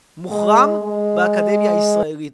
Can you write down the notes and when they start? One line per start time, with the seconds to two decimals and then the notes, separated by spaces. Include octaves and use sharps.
0.30 G#3
0.83 G#3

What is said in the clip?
מוחרם באקדמיה הישראלית.